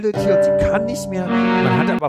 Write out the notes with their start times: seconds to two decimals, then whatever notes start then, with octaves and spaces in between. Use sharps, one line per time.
0.14 G2 C#3 G3
1.27 F#3 A#3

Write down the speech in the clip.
das hier und sie kann nicht mehr. Und man hatte aber